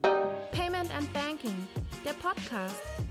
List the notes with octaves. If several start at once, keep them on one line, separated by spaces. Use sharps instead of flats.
G3 D#4